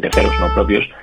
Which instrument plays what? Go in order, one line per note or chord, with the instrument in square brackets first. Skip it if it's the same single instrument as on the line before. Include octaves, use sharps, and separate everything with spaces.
[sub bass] C2 [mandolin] A4